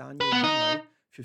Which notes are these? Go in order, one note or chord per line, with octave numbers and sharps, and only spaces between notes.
B4
B3
D#4